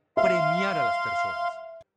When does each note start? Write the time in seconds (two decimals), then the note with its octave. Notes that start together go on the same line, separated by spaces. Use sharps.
0.17 E5 F5 C6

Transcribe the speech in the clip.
Premiar a las personas.